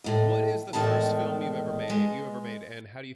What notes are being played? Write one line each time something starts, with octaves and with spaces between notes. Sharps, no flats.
D#2 A2
E2 A2 D#3 G#3 A5
B2 G#3